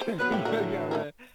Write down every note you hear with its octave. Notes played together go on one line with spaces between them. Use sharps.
C5
D#2 F#3 B3 B4
A2 A#3 E4 G4
D3 F#4 A#4
A3 C#4 A#4